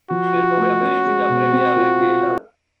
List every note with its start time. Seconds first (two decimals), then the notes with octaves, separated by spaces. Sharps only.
0.10 F3 F#4
0.34 F4
0.57 A3
0.81 C#4
1.05 G#3
1.29 B2
1.52 C4
1.76 F4
2.00 F4